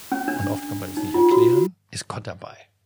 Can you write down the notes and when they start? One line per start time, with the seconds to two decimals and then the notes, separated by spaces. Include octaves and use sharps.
0.12 C#4
0.28 D4
0.97 D#4
1.14 F4
1.31 F#4